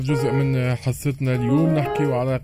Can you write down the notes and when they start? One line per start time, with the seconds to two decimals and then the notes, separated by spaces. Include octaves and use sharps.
0.08 A#4
0.19 G#4
0.29 A#4
1.33 G#4
1.49 C#4
1.65 D#4
1.75 F4
1.85 G#4
1.96 A#4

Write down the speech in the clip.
جزء من حصتنا اليوم. نحكي على